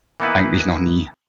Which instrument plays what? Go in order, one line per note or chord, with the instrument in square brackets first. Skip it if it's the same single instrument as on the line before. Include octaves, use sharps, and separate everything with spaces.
[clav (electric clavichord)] E3 A#3 B3 D#4 E4 B4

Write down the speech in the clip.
eigentlich noch nie,